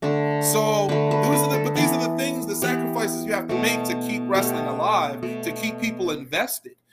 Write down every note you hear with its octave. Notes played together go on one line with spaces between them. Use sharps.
D3 A3 D4
D3 A3 B4
B4
B4
A4
E3 B3
E3 B3 G4
B2 A3
B2 A3 G4
B2 A3